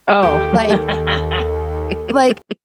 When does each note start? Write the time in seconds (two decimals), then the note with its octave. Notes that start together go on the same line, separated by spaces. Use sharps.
0.23 D#2 G4 A4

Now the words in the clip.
Oh. Like- Like